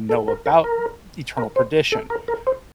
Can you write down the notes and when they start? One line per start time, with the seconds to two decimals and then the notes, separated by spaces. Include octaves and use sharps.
0.09 A4
0.28 A#4
0.46 A#4
0.64 A#4
1.37 A#4
1.56 C5
1.92 A4
2.10 A#4
2.28 A#4
2.47 C5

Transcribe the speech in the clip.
know about eternal perdition.